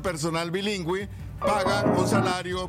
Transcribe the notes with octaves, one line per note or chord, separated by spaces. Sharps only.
G4 C#5 C#6 D6
A#1 B5 C#6
F#2 A#2 D3 F3 G#3
A2 F#4 D6 F6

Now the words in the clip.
personal bilingüe pagan un salario